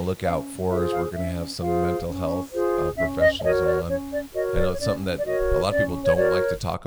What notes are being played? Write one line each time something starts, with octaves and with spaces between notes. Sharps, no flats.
C#4 F5
F4 G#4 C5 E5
F5
C#4 E5
F4 G#4 C5 F5
C#4
F4 G#4 C5
C#4 E5
D#5
E5
F#4 A#4 C#5 D#5
D5
C#4 C#5
D5
F#4 A#4 C#5 D#5
D5
C#5
C#4 D5
D5
F#4 A#4 C#5 D#5
C#4 D5
C#5
F#4 A#4 C#5 D5